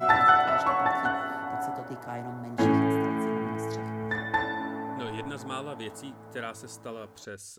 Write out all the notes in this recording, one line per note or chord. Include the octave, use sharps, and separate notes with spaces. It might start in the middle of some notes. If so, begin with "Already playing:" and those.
Already playing: B2 F#3 E5 F#5 E6
A5 A6
F#5 F#6
E5 E6
C#5 C#6
A5 A6
F#5 F#6
A2 E3 C#4
A6
A5 A6